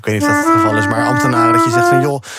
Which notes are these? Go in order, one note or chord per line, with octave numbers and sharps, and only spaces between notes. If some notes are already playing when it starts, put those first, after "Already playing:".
D4
E4
D4
D4
E4
F4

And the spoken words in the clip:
ik weet niet of dat het geval is, maar ambtenaren... dat je zegt van joh,